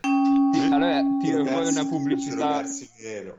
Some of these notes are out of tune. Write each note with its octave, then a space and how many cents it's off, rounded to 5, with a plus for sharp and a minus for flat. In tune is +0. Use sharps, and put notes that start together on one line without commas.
C#4 +0 G5 +0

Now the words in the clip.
Allora tira fuori una pubblicità.